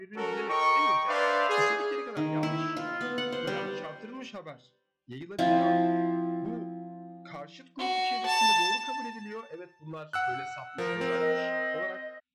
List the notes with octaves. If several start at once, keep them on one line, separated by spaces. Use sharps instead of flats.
C#4 F#4 A4 A#4
D#5 G5 A#5 C#6
D4 B4 C5 D5 E5 F5
G#4
D#3
E4
F4
B3
F#5
C5
G3
F3 C4 E4 F4
F#4
A5
F#5 E6 F#6
F3 A#4
C4
D#5